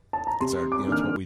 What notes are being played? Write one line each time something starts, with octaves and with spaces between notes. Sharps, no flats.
A5
A#5
C3 C6
D6
D#3 A#3 D4 F6